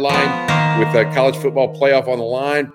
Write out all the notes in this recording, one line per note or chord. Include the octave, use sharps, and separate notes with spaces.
F3 B3
D#3 A#3 A#4 C5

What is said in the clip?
line with a college football playoff on the line?